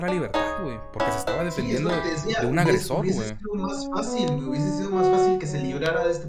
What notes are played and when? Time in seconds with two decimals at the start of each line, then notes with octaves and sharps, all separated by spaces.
0.08 D4
0.34 D#4 G#4 C#5 D#5
1.00 B3 C#4 E4
1.27 C4 E4 B4 C5
1.89 E3 G4
2.65 B5
3.59 C#4
4.07 B3
4.47 D4
4.92 F#4
5.45 F#3
5.84 B4